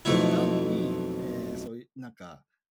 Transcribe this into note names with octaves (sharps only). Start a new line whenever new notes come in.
B1 F2 A3 E4